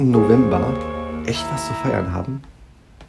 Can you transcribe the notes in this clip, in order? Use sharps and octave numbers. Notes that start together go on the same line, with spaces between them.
D#2 G#4 C5 C#5
E4 A#5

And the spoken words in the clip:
November echt was zu feiern haben?